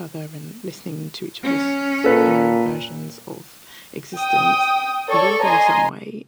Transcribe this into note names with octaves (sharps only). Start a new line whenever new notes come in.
C#4
A#2 A4 B4
G5 D#6
A4 C#5 D5 C#6
D#5 G#5 A#5 C6